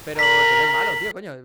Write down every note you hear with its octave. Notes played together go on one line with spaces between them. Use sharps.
A#4 B6 F#7